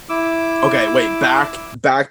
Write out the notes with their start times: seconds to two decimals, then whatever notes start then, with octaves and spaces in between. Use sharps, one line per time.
0.09 E4 D6 E6